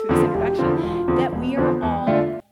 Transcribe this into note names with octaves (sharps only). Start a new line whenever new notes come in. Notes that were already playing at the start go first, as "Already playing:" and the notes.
Already playing: A4
E2 D3 F3 C4
F4
E1 G4
E2 D3 F3 C4 F4
E4
E1 F4
E2 D3 F3 C4
E1 B3
E2 D3 F3 C4
E2
D3 A3 D4 F4